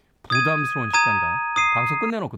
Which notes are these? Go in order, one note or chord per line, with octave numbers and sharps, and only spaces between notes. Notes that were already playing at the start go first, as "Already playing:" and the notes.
D#6 G#6 D#7
A#5 D#6 G#6 D#7
D#6 C7 D#7